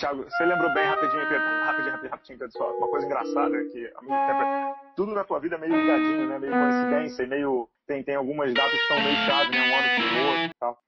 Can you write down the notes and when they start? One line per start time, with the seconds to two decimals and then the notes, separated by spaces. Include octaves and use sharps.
0.33 F5
0.76 G4
0.96 D#5
1.18 D#4
2.55 F#4 A#4 B4 G#5
3.19 D4 E4 A#4 B4
4.08 C#4 G#5
5.71 D#4
6.49 B3
8.56 A#4
8.97 A3 F5
9.30 E4
9.53 B3
9.97 A#3 E4
10.14 E3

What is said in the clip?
Thiago, você lembrou bem rapidinho, rapidinho, rapidinho, rapidinho, Pedro, só uma coisa engraçada que ao mesmo tempo é tudo na tua vida é meio ligadinho, né? Meio coincidência e meio tem, tem algumas datas que estão meio chave, né? Um ano para o outro e tal.